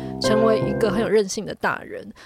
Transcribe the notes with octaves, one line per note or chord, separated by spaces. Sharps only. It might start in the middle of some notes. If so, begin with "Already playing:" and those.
Already playing: C2
C3 C5
C#2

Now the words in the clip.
成为一个很有韧性的大人，